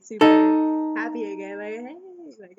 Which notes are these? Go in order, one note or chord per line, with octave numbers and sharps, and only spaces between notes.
D#4 A4